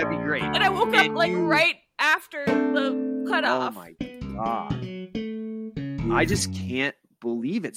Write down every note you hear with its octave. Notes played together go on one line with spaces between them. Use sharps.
A#1
D2
A3
A3 C4 D4
B3
C2
G#3
B2
F#3
A3
C#3
D#1
F#2